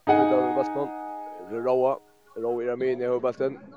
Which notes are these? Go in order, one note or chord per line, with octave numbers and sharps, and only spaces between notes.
D#4 G#4 F#5 G#5